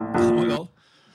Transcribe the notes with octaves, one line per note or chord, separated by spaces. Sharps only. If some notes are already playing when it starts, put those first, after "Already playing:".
Already playing: A#1 A2
A#1